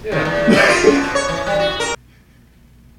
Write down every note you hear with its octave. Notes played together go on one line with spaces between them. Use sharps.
D#3
E2
G3
F4
F#2
B2
C#5
E3
G3
F#4
A#4